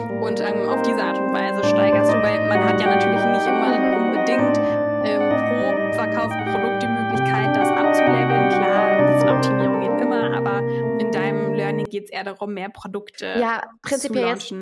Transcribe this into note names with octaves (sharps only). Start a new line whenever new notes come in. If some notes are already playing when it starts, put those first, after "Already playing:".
Already playing: A2 A#3 A#4
G3
D#4
C4 C5
G3
G3
A2 D4 D5
A2 C5
D5
D#4 D#5
A2
G3 F#4 F#5
G3 G4 G5
D#4 G4 G5
C4 F#4 F#5
F#5
D#4 D#5
G3
F#4 F#5
C4
D#4 D#5
C5
A2 D4 D5
A2
C4
F#5
A2 D#4 D#5
G3
D5
D#4 D#5
A2
A2
G5
F#5
G4 G5
G3
A2
C3 G4 G5
G4 G5
D4
F#4 F#5
D4
D#4 D#5
G5
C3 F#4 F#5
G4 G5
G3
F#4 F#5
G3 D5
D#4 D#5
C3 D4 D5
A#4
C3 C4 C5
G3 A#4
A4
A#3 D4 A#4
C3
C3
A3
D3
D3